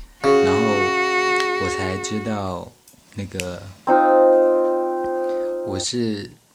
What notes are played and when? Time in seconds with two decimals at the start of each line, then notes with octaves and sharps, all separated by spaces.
0.24 C#3 F#4
3.87 C4 D#4 F4